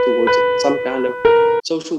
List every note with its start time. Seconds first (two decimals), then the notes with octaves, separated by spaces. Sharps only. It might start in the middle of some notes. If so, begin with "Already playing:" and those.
Already playing: B4
0.27 B4
1.25 A#4